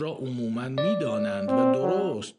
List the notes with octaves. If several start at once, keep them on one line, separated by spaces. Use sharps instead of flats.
D5
C4
F#3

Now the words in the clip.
را عموما می‌دانند و درست